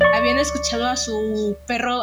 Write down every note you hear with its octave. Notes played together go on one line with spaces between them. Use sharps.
D5 C#6